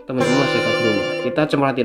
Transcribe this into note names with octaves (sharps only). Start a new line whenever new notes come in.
D#3 C4 F4 B4 D5 F6